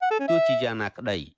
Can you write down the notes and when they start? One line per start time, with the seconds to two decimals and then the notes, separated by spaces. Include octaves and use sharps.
0.02 F#5
0.11 A4
0.19 C#4
0.28 E5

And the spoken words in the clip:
ទោះជាយ៉ាងណាក្តី